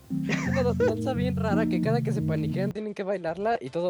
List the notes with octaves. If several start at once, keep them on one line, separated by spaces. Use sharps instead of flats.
D#3 F#3 A3 C4
F2 C3 F#3 A#3
A2 A3 D#4 A#4
F2 C#3 F#3
F3 A#3 D#4
C3 D#3 A3
F#2 D#3 A3 D#4
C#3 F#3 A#3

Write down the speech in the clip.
Es una danza bien rara que cada que se paniquean tienen que bailarla y todo